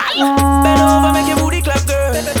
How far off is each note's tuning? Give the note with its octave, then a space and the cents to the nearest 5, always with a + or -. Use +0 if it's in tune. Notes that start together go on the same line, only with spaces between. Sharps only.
C#4 +0